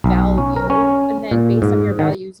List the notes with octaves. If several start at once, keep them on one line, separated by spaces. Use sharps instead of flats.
B1
C#4
A#4
C#4
A#2
G#2
D#3